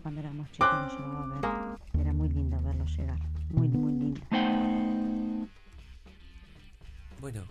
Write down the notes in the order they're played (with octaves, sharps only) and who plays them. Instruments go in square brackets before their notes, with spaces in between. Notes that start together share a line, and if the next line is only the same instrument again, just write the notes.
[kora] C4 C#4 [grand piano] D6 F#6
[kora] G#3 A#3
[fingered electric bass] D#2
B2
B3
[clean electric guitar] A3 B3 D#4 C5 F#5 G5